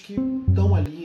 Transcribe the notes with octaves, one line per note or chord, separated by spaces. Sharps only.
C4
F#2